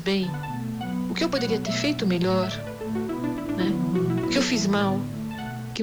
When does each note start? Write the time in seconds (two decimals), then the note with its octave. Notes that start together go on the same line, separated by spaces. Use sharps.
0.23 D3 B3 A5
0.34 F#5
0.43 A5
0.52 B2 A3
0.80 B2 F#3 B3 F#5
1.09 B2 B3
1.37 B2 F#3 B3 F#5
1.66 B2 A3 E5
1.81 E5
1.95 B2 F#3 A3
2.23 A2 F#3 A3
2.43 E5
2.52 D3 A3 D5
2.67 B4
2.81 A2 A3 A4
2.95 F#4
3.09 B2 B3 E4
3.24 D4
3.38 A2 E3 A3 E4
3.49 D4
3.60 E4
3.66 D3 F#3 B3
3.95 B2 A3 F#4
4.10 E4
4.17 F#4
4.23 A2 F#3 B3 E4
4.38 A4
4.52 A2 E3 A3
4.80 D3 B3 D5
5.09 A2 A3
5.31 A5
5.38 B2 A3 F#5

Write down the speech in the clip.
bem, o que eu poderia ter feito melhor, né, uhum. o que eu fiz mal, que